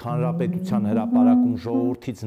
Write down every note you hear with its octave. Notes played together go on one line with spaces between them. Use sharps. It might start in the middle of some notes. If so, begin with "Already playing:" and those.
D#3
E3
F3
F#3
G#3
A#3
B3
C4